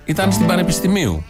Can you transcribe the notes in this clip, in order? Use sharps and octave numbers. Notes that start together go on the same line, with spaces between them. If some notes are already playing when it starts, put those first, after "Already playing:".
G#2 G3 A3
E3 G3 C4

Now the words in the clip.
Ήταν στην Πανεπιστημίου.